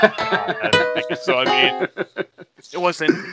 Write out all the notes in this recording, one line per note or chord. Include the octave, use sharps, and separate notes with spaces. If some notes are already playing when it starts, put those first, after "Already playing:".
A3 A4
B4 D#5
C4 F#4 G#4